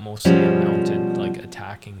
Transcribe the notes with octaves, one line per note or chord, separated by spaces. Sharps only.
B2 F3 G3 G#3 C#4